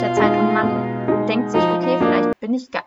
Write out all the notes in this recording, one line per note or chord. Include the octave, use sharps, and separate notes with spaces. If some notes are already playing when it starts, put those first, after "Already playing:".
Already playing: B2 F4
G#3
D#4
B2
G#3 D#4
F3 D#4
D#4
A#3 D4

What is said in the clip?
der Zeit und man denkt sich, okay, vielleicht bin ich